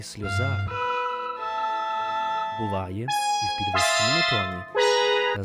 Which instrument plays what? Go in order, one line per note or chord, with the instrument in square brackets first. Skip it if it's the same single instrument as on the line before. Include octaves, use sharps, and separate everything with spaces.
[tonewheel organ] G2 [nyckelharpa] F5
[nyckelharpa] B4 [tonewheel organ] E6
[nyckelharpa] E5 A5
[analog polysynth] G#5
E5 F5 C6 D#6 A6
G#4 B4 A#5